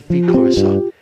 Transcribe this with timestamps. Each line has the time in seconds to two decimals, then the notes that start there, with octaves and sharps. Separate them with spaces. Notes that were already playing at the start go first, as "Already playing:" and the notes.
0.10 F3 F4
0.28 G4
0.34 C4 F4
0.46 G4
0.57 G2
0.63 G4